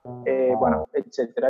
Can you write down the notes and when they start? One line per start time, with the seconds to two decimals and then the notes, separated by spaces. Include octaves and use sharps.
0.05 B2
0.27 G3
0.49 A2
0.62 D#2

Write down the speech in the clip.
eh, bueno, etcétera.